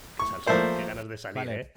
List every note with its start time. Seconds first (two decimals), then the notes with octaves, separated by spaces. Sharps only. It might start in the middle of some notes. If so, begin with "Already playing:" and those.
0.19 C#6
0.46 F3 A3 A#3 C5 D5